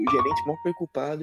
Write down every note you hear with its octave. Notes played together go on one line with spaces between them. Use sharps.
D6
C#6
A#5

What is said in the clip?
O gerente mó preocupado.